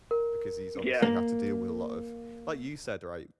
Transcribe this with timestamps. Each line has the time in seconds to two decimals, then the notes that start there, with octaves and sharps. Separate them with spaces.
0.11 A#4
1.02 A#3